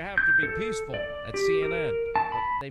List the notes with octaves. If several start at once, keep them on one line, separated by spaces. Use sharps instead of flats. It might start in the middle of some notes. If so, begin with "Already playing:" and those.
G6
A4
D5
G4
A#4
A5
B5